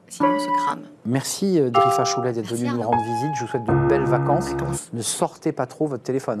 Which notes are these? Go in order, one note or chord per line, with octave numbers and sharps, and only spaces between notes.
D4 C#5 B5
G4 F5 G5 D6 E6 F7
G#5
C#2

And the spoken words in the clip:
Sinon, on se crame. Merci euh, Drifa Choulet d'être venu nous rendre visite. Je vous souhaite de belles vacances. Ne sortez pas trop votre téléphone.